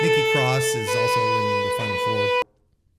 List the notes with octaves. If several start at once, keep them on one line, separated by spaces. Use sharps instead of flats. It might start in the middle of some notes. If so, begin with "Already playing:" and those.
Already playing: A4
B4
B4